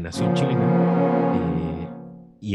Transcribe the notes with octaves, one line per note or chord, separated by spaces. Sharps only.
C#3 F3 A#3 B3 C#4